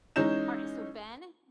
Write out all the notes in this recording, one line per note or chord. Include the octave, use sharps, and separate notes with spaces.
E3 G#3 C#4 D#4 G6 E7